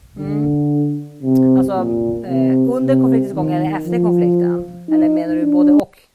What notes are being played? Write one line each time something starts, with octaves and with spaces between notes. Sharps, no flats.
D3
C3
A#2
C3
C3
D#3
F3
D#4
D4